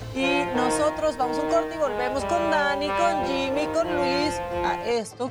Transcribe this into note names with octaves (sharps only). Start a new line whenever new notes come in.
F3
D#3
D#3
G#3
G3
G3
F3
D#3
F3
F3